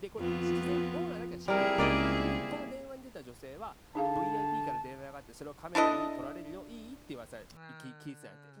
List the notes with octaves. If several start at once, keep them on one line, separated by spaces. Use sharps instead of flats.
F2 B3 F4
G3 C4 E4 G#4 A#4
C#2 A#3 D5 D#5
D3 D#4 G#4 F5 A5
D4 E4 A4 D#5